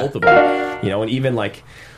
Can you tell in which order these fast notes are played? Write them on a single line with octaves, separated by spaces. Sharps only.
A#4 F5 F#4 D4